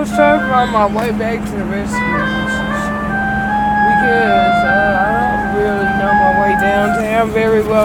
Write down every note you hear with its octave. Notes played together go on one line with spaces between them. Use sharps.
F5
C5
B4
D5
C5
C5
D5
G5
G#5
G#5
G5
F5
G5
G#5
G5
G5
G#5
G#5
G5
F5